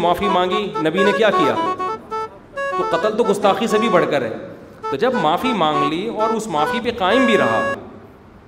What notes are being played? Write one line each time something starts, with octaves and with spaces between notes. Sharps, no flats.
F#4
E4
F#4
A4
C#5
B4
C#5
F#4
A4
E4
F#4
F#4
A4
A4
C#5
F#4
A4
B4
C#5
A4
C#4
E4
F#4
A4
B4
A4
F#4
A4
A4
B4
C#5